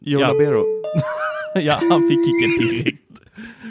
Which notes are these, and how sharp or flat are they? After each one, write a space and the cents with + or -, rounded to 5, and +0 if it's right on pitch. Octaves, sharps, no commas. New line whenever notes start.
A4 -15
D#5 -20
E4 +45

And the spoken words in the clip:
Joe ja, Labero. ja, han fick kicken direkt.